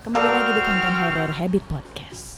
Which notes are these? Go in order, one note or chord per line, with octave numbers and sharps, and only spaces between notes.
A#3 C4 F#4 A4 D5 F6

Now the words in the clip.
Kembali lagi di konten horror Habit Podcast.